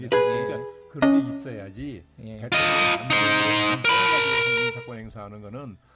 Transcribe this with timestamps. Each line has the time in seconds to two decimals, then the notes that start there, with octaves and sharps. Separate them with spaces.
0.12 G#4 B4
1.02 C#4 D#5
2.52 F4 D#5
3.10 D#4 C5
3.85 A#4 B5